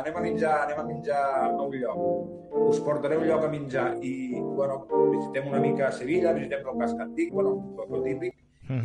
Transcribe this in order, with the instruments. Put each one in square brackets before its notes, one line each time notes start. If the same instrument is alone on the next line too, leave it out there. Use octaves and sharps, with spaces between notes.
[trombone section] F2 E3 A3 D4
F2 E3 A#3
A#1 A#2 A3 C4 F4
A1 G2 F3
E3 A#3 D4 A4
G2 F3 A3 C4 F4
A#1 A#2 F3
D3 G3 A#3 E4
D3 A3 D4 G4 A#4
D3 G3 A#3
F2 C3 F3 A3
E2 E3 A#3
D2 C3 G3 D4 G4
E2 C3 E3